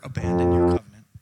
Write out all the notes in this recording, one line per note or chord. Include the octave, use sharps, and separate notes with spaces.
F2